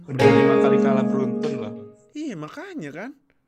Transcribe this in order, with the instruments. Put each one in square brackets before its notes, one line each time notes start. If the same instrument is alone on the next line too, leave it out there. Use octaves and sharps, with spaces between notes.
[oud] G#3 A#3 C#4